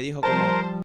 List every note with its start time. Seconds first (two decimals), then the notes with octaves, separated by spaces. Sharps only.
0.23 F3 G3 A#4 C5 A5